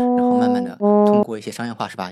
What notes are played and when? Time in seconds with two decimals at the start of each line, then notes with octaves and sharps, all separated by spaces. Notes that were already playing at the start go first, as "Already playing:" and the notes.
Already playing: B3
0.82 G#3